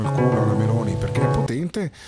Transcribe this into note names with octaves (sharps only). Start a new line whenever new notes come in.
C#3
B2
A2
B2
C#3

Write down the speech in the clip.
il culo alla Meloni perché è potente,